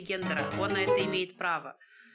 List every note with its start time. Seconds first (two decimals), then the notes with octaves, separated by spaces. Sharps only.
0.22 F#3 C#4
0.39 G2 D3 C#5
0.51 D#2 G#2
0.70 G#2 G4
0.86 E2 G#4 B4
0.99 D#3 G#3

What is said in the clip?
гендера. Он на это имеет право